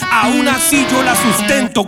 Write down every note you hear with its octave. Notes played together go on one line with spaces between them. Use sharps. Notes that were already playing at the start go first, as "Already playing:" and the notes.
F#4
B3
E4
D#3 F4
G3 C#5
G#3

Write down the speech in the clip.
aún así yo la sustento.